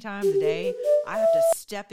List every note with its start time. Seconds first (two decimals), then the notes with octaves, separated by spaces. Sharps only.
0.22 G4
0.43 A4
0.64 B4
0.84 D5
1.14 E5